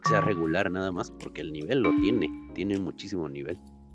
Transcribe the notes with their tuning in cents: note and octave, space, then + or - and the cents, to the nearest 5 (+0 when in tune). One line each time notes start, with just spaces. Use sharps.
D#3 +10
D4 +10